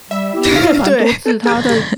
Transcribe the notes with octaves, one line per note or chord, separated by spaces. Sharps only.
G3 E5
B3 E4 G4
A2 F5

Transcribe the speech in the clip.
蛮多对字，它在